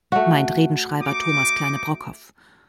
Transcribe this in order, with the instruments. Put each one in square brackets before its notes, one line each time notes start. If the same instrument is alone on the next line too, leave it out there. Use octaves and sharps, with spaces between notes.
[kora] A3 F#4
[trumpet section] D#4 D6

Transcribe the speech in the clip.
meint Redenschreiber Thomas Kleine-Brockhoff.